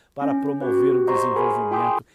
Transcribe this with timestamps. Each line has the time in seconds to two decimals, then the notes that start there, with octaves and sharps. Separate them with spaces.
0.22 C#4
0.61 F#4 G4 B4
1.07 C5 D#5 F#5 A#5 C6 C#6
1.36 G#4 A#4 G#5 B5
1.71 F4 G5 G#5 C6 D6 D#6